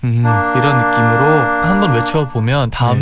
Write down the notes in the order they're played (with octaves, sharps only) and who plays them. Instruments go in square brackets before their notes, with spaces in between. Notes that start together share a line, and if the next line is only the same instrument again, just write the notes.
[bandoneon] A#3 D4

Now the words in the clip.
음. 이런 느낌으로 한번 외쳐보면 다음 네.